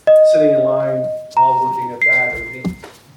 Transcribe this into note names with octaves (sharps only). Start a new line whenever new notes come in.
D#5
A#5
C7